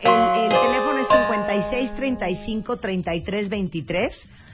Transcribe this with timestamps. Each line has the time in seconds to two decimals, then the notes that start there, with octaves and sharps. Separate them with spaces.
0.05 F#3 F5 C6
0.51 G#4 C5 D5
1.10 G#3 D#5 C6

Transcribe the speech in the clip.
El, el teléfono es 56 35 33 23